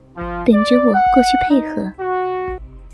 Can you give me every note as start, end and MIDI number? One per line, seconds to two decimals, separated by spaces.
0.17 0.43 53
0.53 0.91 74
0.94 1.49 78
1.50 1.88 63
1.99 2.56 66